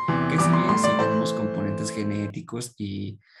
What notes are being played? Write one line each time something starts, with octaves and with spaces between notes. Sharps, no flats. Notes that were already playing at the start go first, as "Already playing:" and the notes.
Already playing: C6
E2 C3 E3
E2 C3 E3 G3 D6
C6
A2 G3 C6
D5
E3 A3 C5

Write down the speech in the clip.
Que si bien sí tenemos componentes genéticos y